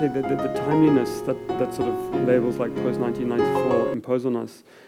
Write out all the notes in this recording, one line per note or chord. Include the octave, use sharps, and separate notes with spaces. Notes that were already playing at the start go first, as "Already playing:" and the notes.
Already playing: C#3 F3 G#3 F#5
C#3 F3 G#3 F5
D#5
G#4
G#4
A#4
A#2 F#3 G#4
A#2 F#3 F#4
F#4
C#3 F3 G#3 F4
C#3 F3 G#3
C#3 F#3 G#4
C5
C#5